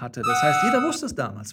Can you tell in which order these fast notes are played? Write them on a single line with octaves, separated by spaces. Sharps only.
E6 D#6 F#5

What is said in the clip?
hatte. Das heißt, jeder wusste es damals.